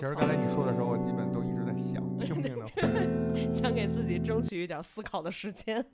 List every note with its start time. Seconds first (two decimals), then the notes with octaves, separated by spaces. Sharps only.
0.21 C3 F#3 B3 D4 A4
2.83 E2 B2 A3 C4